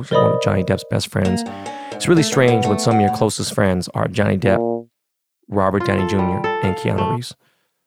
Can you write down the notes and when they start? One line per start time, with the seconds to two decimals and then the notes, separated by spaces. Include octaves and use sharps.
0.11 A#4 C5 D5 D#5 B5 D#6
1.25 A#3
1.46 G2
1.66 C#4
1.92 G#2
2.17 A3
2.32 E3
2.48 B2
2.65 A3
2.91 F#4
3.08 A2
4.44 A#2
5.80 F4
5.98 A4
6.19 G3
6.44 A4
6.63 F5
6.98 A3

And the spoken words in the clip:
He's one of Johnny Depp's best friends. It's really strange when some of your closest friends are Johnny Depp, Robert Downey Jr., and Keanu Reeves.